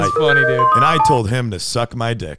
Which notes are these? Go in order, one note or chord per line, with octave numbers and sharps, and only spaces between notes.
D6
A#4
G6
D#5
C6
D#6
D6
A5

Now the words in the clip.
That's funny, dude. And I told him to suck my dick.